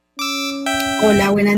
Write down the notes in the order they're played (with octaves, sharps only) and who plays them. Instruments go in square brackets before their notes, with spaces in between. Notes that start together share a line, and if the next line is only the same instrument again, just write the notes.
[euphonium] C#4 [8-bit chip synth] D6 E6
[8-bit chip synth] E5 G5